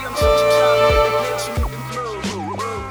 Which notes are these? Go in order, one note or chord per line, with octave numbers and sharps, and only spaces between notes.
A4 D5